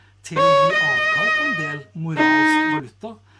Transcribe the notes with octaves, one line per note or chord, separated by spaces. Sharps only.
C#5
D#5
D#4